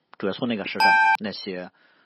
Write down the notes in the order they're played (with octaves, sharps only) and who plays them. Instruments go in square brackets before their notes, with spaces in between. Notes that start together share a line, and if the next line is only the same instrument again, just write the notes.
[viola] G5 [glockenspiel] A5